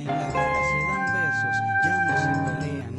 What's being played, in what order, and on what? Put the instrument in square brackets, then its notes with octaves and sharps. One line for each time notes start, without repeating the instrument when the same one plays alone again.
[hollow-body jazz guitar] C2 C3 F5
[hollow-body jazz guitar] C5 G#5 [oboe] C6
[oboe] G5
[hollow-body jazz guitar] D#2 C#3